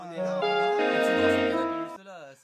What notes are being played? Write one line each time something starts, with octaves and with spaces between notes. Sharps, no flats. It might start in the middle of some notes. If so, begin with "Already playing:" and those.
F#3
G#4 F5
A#3 C4 D#4
F#2
E4